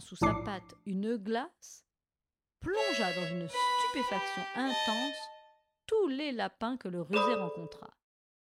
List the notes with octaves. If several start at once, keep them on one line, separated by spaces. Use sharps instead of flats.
A#1 A2 D4 D6 C7
C#5 E5
B4 B5
G4
D#5 A5
G#4 A4 C5 D5 B5 D#6